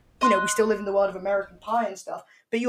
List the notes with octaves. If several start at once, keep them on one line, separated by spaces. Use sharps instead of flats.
D#5 C6 F#6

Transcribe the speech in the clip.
you know, we still live in the world of American Pie and stuff, but you